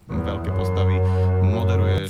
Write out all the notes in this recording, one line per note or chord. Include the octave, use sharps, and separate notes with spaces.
E2
F#2
F#2